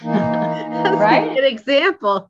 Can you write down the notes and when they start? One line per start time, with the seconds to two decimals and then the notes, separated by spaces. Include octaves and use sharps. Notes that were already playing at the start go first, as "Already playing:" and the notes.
0.02 E3 A#3 D#4
0.66 E3 A#3 D#4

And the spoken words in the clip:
right? An example.